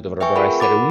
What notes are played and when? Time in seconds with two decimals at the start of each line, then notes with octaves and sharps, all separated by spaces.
0.20 B4 E5 G5 G#5 C#6
0.36 F4 G#4 A#4 F#5 B5
0.60 A#4 F#5 B5 D6 A6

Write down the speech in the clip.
dovrebbero essere un